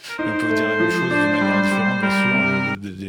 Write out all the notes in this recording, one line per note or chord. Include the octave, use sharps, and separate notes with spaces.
A#4
D#4 C5
A3
F3
D4
G3
G3
G3 A#4
C3